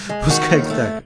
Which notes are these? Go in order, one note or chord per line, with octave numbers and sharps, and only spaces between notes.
G#3
D#3 F#4
D#2
A3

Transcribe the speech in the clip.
пускай так.